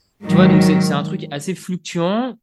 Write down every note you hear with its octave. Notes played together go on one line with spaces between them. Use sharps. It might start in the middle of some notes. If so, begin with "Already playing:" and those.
G#2 D#3 F#3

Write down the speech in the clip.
tu vois, donc c'est un truc assez fluctuant.